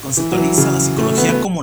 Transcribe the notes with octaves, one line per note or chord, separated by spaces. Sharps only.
E3
F#3
E3
C#3
A3
B3
B3